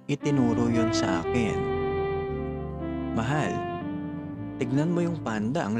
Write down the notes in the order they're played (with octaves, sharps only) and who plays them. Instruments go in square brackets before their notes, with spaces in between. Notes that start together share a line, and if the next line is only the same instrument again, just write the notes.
[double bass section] A1 G2 F3 C4 [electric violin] D4
[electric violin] E4
[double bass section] F1 E2 D3 F3 B3 [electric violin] G4
[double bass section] D2 D3 F3 C4
[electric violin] E4
[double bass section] G1 F2 E3 A3 [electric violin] F4
[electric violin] D4
[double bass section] A1 A2 F3 [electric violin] D4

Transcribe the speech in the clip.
itinuro yon sa akin. Mahal, tignan mo yung panda, ang